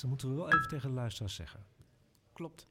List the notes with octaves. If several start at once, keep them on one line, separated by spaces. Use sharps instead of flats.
E6 G#6